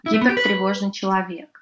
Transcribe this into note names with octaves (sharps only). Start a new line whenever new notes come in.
E4
A3
B3
G4
B4